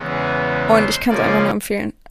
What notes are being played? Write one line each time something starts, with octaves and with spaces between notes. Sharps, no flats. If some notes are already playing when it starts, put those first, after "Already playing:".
Already playing: E2 C#3 E3 G#3 B3
G#4
C5
C#3 F3 A#3 C#4 D5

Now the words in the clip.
Und ich kann es einfach nur empfehlen,